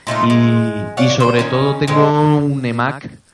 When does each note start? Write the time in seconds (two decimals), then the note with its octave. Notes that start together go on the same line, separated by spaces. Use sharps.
0.07 A#2 A3 D#4 F4
0.30 G#3
0.97 C#5 D5 F5 F#5
1.20 C5
1.39 D#3 C#4
1.87 A#2 D#3 G#3 C4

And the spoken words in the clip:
y, y sobre todo tengo un eMac